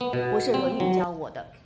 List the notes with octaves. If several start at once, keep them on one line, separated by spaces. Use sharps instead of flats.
B3
B2
C4
F#3